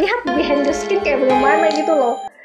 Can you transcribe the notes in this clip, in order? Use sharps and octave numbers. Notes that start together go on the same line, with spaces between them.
G#3 A3 F4
G#4 G5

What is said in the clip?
lihat behind the scene kayak bagaimana gitu loh.